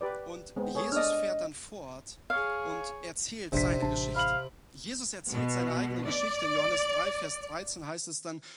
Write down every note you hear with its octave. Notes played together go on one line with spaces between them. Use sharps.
G4 B4 D5
G#3 B3 C4
G#4 A4 C#5
D4 D5 D#5 F6
G#4 C#5 F5
F1 A#1 C3 D4 C5 B6
A1 D4 A5
F5 B5 F#7
B2
D5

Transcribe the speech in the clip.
Und Jesus fährt dann fort, und erzählt seine Geschichte. Jesus erzählt seine eigene Geschichte. In Johannes 3, Vers 13 heißt es dann,